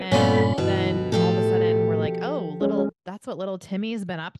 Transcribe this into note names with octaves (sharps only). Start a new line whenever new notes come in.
G2 A#2 A3 B3 C#4 F4 D5 B5
D2 G2 B2 E3 B4
A2 F3 G4 A4
G#3 C#4